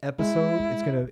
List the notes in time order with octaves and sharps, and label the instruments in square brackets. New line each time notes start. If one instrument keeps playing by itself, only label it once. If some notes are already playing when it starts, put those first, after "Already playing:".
[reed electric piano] G#3 [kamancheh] E4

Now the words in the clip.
episode. It's gonna